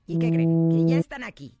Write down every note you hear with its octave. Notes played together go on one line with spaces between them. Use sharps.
E3